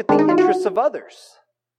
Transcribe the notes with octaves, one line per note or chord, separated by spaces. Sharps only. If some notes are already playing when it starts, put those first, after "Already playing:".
D#3 G#3 C4 D4
D#4
F4
F#4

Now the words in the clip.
at the interests of others.